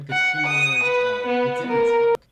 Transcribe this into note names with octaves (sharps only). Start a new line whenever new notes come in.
F#5
D#6
B4
B3
A#4